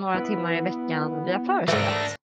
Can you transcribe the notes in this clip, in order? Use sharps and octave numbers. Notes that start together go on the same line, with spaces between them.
B3 E4 B4
G#2 E3 A3 D4 A#4 A#6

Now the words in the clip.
några timmar i veckan via Firstvet